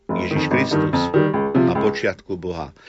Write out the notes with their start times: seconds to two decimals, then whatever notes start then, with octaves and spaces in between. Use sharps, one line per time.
0.09 F1
0.31 F2 D#3
0.51 G#1
0.71 G2 D#3
0.93 F2
1.14 D#3 G3
1.34 C#2
1.54 C3 F3
1.75 C#2